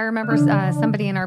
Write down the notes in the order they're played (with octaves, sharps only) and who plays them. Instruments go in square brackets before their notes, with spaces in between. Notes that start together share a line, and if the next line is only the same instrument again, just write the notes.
[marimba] D3
[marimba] C#3 E3 [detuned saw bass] D4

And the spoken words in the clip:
remember uh, somebody in our